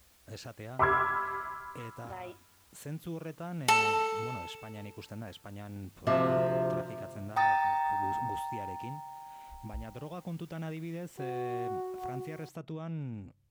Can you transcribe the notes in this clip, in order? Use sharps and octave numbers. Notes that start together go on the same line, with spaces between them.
B5 C6 D6 E6 F6 G#6
A4
D2 C3 F3 E5
G5 A#5 D#6 A6
F#4